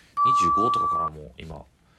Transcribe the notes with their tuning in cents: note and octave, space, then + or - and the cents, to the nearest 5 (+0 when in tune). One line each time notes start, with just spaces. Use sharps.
D6 -25